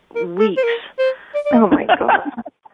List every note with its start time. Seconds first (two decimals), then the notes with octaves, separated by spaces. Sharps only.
0.15 A#4
0.39 A4
0.57 C5
0.63 A#4
0.99 C5
1.34 D5
1.45 D5
1.53 D#5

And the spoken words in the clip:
weeks. Oh my god.